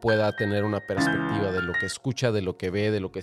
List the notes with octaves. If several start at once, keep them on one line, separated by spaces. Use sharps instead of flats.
G6
A#6
C#2 C#3 E3 A6
G6
F6
A#6